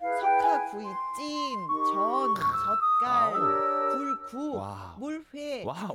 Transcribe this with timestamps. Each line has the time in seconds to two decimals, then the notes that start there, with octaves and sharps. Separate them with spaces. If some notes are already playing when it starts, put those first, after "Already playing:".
0.01 E4 G#4 B4 F5
0.22 G5
0.43 G#5
0.85 C6
1.68 D#4 G4 A#4 C#6
2.52 E6
2.80 D#6
3.07 D#6
3.35 D4 G4 A#4 C#5 E6